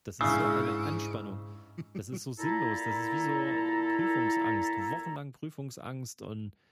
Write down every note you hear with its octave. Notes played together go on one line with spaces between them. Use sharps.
G#2 C#3 D4 E4 G#4 E6
A#2 E4 A4 A#5